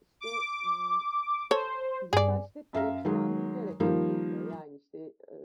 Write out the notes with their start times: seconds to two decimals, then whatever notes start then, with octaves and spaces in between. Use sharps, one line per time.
0.20 D6
1.51 A4 C5 C#5
2.13 G2 G#4 D5
2.73 F#2 E5 F5 A#5
3.05 D#3 F#3 G#3
3.80 D#3 F3 G3 A#3